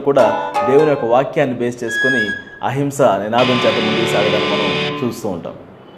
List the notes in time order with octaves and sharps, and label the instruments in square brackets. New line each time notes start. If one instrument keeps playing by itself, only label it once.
[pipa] C#3 E3 D4
F#4 G#4 D5
C5
[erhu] G#6
[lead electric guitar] D3 F#3